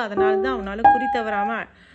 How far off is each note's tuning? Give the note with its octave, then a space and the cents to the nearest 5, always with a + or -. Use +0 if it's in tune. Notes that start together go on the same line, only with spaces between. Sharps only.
G4 -30
G#5 -40